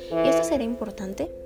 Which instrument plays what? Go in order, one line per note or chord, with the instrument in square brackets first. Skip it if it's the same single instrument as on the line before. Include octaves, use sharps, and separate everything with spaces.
[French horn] E3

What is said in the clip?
¿Y esto será importante?